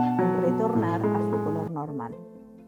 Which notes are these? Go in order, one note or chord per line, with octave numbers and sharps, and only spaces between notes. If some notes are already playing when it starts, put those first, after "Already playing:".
Already playing: B2 F#5 A5
F#3
B2
A2
G#3
G#3